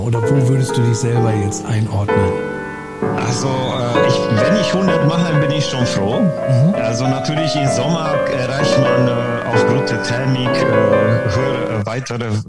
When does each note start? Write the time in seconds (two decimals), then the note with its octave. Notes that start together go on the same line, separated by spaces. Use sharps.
0.15 A#4
0.22 C#2 C3 E3 A3 C#4 A4 B4
0.69 G#4 A#4
1.16 G#2 F3 G#3 G4 A4
2.08 D#2 D3 G3 A4 B4
3.02 A1 G2 D3 F#3
3.95 G2 D3 F3 A3 B4 C#5
4.37 D#5
4.41 C5 D5
4.87 D2 D3 F3 A#3 B4 C#5
5.29 C5
5.34 B4 C#5
5.81 C2 A#2 F3 C5 D5
6.12 C#5 D#5
6.37 E5
6.42 C#5 D#5
6.73 F1 F2 C3 D5 E5
7.05 E5 F#5
7.36 D#5 F5
7.57 F5
7.66 F#1 F#2 C#3 D5 E5
8.05 C#5
8.13 C5 D5
8.60 B1 A2 F#3 A#3 D4 C#5
8.72 D5
8.85 B4 C#5
9.53 B1 B2 G3 B3 D4 A4 B4
10.46 D2 C3 E3 C#5
10.60 C5
10.73 B4 C#5
10.92 C5 D5
11.33 C5
11.39 G#2 D#3 G#3 B4 C#5